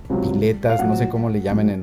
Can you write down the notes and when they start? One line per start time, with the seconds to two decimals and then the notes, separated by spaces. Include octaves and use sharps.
0.10 C#2 C3 F#3
0.70 F5
0.79 A#1 A2 F#3 F#5
1.51 A2 F#3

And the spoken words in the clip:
piletas, no sé cómo le llamen en